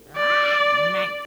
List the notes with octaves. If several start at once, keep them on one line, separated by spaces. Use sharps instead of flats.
D5